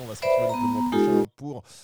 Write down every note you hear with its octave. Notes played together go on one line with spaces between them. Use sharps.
B4 C5 D5 E5 B5
B3 A#5
G#3 D#4 F4 G4 A4